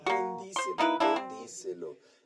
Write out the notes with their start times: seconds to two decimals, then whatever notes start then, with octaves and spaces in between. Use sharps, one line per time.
0.06 A#3 F#4
0.56 C5 C6
0.78 A#3 D#4 E4 B4
1.00 E3 A#3 D4 E4
1.16 C4